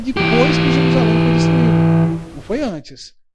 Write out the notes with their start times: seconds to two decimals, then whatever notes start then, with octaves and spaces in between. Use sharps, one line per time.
0.17 E3 G4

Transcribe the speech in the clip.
depois que Jerusalém foi destruída. Não foi antes.